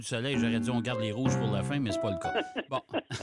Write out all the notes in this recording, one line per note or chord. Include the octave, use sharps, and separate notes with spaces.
D#2
C5
C2
E4
F#5